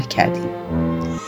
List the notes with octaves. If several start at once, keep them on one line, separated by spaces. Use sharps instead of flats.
F3
E2